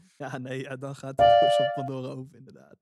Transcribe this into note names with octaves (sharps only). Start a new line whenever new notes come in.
D5 F5